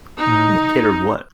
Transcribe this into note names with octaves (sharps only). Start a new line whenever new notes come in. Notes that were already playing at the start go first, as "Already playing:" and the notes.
D#4